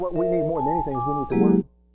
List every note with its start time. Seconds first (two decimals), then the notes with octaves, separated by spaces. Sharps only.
0.16 A#4 E5
0.56 G#5 A5
0.92 G#5 D6
1.30 F#3 G#3 A#3 E4 G4 G#4